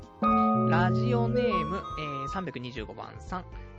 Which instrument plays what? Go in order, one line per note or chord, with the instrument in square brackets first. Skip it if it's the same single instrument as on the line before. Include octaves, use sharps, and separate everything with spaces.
[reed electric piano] A3 C#5 D#6 [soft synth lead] F#5
[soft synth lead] B2
B4
C#6
D#6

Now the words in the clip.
ラジオネーム、えー、325番さん。